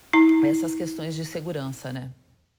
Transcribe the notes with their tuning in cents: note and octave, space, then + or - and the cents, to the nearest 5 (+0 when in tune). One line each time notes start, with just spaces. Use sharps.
E4 -40 A#5 -20